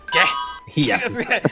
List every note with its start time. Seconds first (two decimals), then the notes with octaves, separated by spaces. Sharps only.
0.08 G6
0.12 B5
0.16 D#6
0.20 C#6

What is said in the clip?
¿Qué? Y ya.